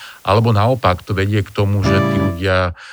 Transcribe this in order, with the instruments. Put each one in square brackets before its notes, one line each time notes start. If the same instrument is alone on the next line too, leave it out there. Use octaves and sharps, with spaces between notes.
[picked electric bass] A2 C#3 G3 [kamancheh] E4 D5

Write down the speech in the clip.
Alebo naopak to vedie k tomu, že tí ľudia